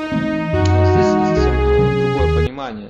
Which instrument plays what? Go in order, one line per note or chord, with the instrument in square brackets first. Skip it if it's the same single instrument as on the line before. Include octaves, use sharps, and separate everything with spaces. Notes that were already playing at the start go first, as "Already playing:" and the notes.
Already playing: [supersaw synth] D#4
[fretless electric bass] E3 A3 C4
[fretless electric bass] F#2 [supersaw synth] F#4
[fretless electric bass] E3 G#3
[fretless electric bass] C2 [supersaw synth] G#4
[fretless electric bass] C3 F#3 C#4
D#2